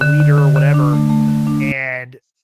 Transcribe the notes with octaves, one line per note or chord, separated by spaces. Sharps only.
D3
D3
D3
D3
D4
A3
A3
D3
D4